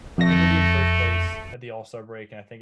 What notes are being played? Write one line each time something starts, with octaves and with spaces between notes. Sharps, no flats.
F2 A3 A#6